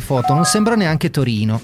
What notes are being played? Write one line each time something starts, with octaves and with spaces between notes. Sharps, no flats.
E6
F#5
C6
D#6
D5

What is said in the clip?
foto, non sembra neanche Torino.